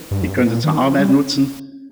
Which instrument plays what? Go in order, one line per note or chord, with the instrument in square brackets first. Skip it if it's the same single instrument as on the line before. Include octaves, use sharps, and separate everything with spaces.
[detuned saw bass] G2
F2
G2
A#2
D#3
F3
G3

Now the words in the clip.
die können sie zur Arbeit nutzen.